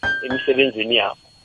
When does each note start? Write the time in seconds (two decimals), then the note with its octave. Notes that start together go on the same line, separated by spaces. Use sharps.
0.03 G6
0.30 G#6